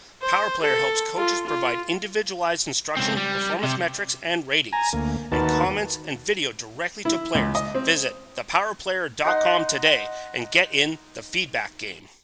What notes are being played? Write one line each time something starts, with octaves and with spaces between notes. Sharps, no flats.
C5
A4
F4
F4
C#2 C4
G3
C3
G#5 A#5
D2 A#3
D#2 D#4 F#4 A#4 B4 A5
E4
C#2
D#5
C4
D#4 D#5 F#5 C6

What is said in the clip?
PowerPlayer helps coaches provide individualized instruction, performance metrics, and ratings, and comments and video directly to players. Visit thepowerplayer.com today and get in the feedback game.